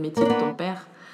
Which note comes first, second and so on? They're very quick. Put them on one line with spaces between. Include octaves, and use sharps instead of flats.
A#3 C#4 D4 B3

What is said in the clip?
métier de ton père.